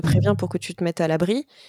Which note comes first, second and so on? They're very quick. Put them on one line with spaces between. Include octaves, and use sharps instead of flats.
E3 C#3 G#2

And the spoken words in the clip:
préviens pour que tu te mettes à l'abri»,